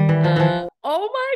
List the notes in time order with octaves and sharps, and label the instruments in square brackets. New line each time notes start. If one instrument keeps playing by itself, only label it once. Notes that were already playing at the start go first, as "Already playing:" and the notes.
Already playing: [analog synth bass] D#3 [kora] G3
[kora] E3
F3
E3 F3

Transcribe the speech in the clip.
Uh, oh